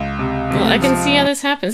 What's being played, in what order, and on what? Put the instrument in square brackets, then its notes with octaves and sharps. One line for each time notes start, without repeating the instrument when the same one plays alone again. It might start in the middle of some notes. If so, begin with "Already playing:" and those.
Already playing: [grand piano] C#2
C3
C3
F3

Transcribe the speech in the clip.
Well, I can see how this happens.